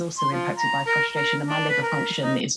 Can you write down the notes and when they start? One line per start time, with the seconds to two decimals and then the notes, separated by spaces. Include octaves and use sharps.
0.18 C6
0.32 F3
0.58 A#5
0.86 A#4
1.15 A#4
1.47 D4
1.69 B4
1.82 A#4
2.23 D#4